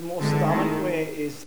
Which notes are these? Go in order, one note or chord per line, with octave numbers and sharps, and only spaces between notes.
D3 E3 G#3 C4
D#3 A3 C4 E4 A4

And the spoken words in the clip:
most dominant way is